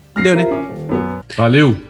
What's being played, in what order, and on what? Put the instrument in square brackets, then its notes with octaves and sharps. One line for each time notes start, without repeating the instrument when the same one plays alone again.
[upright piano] F6 A#6 C7
G3 C4 E4 F4 A#4
C#4 D6
D#1
F#2 B3